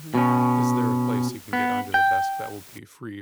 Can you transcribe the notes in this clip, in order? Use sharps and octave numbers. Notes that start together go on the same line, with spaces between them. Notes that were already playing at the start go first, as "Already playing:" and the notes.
B2 C#4
B3
G5